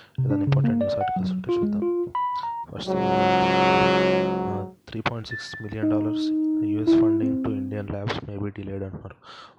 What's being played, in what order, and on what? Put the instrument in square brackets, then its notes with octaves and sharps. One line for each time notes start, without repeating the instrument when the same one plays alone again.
[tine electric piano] C3
D4
C#3
A#3
D5
F#5
F#3
F4
G#3
F4
B5
A#5
[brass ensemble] C#2 G#2 F#3
[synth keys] A6
D#4
E4
C4